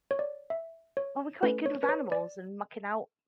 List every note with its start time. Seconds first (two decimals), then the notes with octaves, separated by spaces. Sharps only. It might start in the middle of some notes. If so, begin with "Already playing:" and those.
0.11 C#5
0.19 D5
0.50 E5
0.97 C#5
1.43 A3 C#4 E4 A4 B4
1.66 C#5
1.83 B4
1.89 C#5
2.12 D5